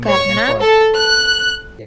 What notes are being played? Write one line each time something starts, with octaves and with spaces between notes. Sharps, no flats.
C#5
A4
F#6